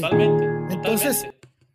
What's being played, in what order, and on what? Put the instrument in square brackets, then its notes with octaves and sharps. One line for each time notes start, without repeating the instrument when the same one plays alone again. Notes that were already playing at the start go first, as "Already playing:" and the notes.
[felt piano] A#2 D#3 [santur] G#4